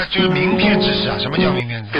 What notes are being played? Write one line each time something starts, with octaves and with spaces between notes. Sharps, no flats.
F#3
F#3
G#3
F#3